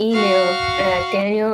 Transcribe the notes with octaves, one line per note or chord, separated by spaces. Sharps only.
F#4 F5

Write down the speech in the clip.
email at Daniel